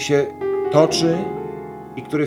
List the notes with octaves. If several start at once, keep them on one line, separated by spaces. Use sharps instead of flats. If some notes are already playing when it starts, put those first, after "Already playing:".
Already playing: F2 C3 D#3 G#4
G4
G#4
F#4
F4
D#2 C#3 E3 G#3 F4
F#4
G#4
G#4
A4